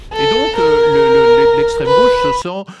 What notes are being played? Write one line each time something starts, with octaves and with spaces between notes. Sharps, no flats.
A4
A#4
B4